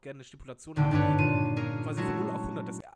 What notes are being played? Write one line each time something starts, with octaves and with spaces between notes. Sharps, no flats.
D#1 G#1 D3 G5
G#1 G2 D4 G4 B4 C#5
A#2 F4 D#7
A#3 C#4 G#4 A#4
F#3 G#3 A3 C#4 E4 F#4